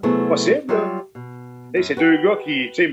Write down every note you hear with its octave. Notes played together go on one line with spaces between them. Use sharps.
C3 F#3 A3 B3 E4 G#4
F#3 G3 F4 G4 E5
B2
F#2
F#4 B4 G5